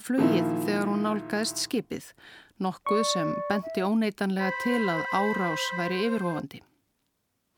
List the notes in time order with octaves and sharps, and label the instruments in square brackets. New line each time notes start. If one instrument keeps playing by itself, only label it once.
[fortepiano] A#1 D#3 F3 E4 E5
[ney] D5 [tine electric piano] C#6
[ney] E5
[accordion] C5 [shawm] B5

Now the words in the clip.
flugið þegar hún nálgæðist skipið, nokkuð sem benti óneitanlega til að árás væri yfirvofandi.